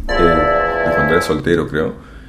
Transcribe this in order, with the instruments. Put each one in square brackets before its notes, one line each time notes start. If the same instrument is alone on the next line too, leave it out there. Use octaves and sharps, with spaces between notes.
[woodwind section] E2 F3 E4 [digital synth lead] D5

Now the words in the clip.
eh, de cuando era soltero, creo.